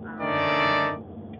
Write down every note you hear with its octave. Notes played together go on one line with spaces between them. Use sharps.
D3 D#3 A3 C#4 D5